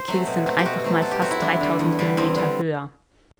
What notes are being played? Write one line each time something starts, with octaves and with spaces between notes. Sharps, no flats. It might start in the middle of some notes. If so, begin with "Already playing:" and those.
Already playing: C5
F#3 A3 C4
B2
F#3 A3 C4
G4
B2 F#4
F#3 A3 C4
B2 A4
G4
F#3 A3 C4 F#4
E4
E2 D4
D3 G3
E2
D3 G3
E2 C4
D3 G3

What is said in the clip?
Kirgisistan einfach mal fast 3000 Höhenmeter höher.